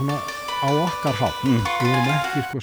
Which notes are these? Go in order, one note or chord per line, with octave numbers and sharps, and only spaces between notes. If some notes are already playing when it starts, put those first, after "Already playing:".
Already playing: C#6
D5
D5
B4 B5
B4
D5
B4
B4
B4
F4 C#6
F4 B5
G#5
F4 F5
F#4 F#5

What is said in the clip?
svona á okkar hátt. Mm. Við vorum ekki sko